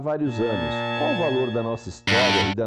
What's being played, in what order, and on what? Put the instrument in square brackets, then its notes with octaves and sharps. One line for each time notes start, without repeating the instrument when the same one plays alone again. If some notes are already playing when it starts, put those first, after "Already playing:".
[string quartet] A#2 A5 G#6
[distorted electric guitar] G2 [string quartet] A4 F#5 A5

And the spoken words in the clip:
vários anos. Qual o valor da nossa história e da